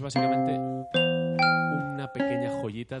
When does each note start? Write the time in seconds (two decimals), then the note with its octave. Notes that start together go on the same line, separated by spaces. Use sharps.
0.16 C3 C4 F5
0.94 E2 C5 F7
1.39 G5 F6
2.20 C#4